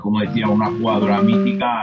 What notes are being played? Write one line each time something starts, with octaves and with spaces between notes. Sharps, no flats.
D3 G3 A#3 E4
F4
F4
G3 C4 E4 F4
G3 G4
G3 G4
G3 G4